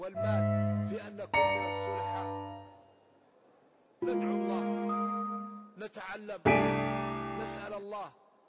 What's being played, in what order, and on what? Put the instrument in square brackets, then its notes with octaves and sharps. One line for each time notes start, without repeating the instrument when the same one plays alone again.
[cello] G#2 [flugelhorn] E5
[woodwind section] G2 [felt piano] D5 C#7 [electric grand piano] A#5
[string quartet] G#3 A#3 [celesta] F4
[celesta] D#6
[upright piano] C2 A3 D4 G#5 B6 D7